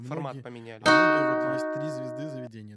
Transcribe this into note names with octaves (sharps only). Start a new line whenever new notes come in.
D#4 F#4